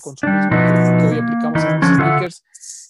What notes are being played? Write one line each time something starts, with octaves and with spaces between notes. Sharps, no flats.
G3 D4
B2 F3 B3 D#4 E4 F#4
A#3
D#3 E3 D#4 E4
D3 F3 C#4
D3 F4 A4 C5 E5 F#5